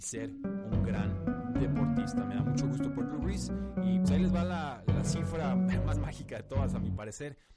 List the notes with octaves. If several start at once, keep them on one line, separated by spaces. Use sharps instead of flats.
C#4
G3
F#1 F#2 D3 E3
D3
E3
B3
F#1 E2 D3 C#4
A#3
B3
B3
D2 D3
B3
C#4
C#4
B3
B1 A#2
G3
F#3
G1 F#2 D3
F#1 F#2 D3 E3
D3
E3
F#3
G1 F#2 D3
F#1 F#2 D3